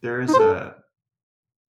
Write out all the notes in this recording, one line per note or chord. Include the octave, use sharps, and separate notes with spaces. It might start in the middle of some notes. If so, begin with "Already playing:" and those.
D#4
C5
A4